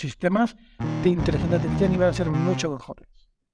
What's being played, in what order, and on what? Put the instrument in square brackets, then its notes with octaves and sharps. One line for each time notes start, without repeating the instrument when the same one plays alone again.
[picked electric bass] A#2 D#3
A#1 F2 G#2 C#3
D#1 A#2 D3
D2 D#3 A#3
A#1
C3